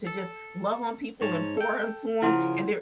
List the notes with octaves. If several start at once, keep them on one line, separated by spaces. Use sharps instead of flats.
A4
G#2 C#5 A5
A4 G5
C#3 F3 E4 A#4 F#5 C6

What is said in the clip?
to just love on people and pour into them, and there